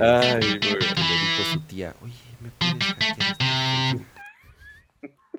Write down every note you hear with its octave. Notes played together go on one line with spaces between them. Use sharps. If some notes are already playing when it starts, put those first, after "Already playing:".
A3
G3
A3
G3
F3
E3
F3
G3
A3
G3
C3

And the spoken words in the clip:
Ay, este, muy bien. que le dijo su tía, oye, ¿me puedes hackear este Facebook?